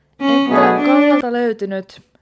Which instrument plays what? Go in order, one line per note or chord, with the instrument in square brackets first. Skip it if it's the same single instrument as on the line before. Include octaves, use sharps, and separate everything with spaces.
[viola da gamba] C#4
[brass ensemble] B2 F#3 A3 D4 G#4 [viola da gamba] B3
[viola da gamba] D4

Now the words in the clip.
että kaulalta löytynyt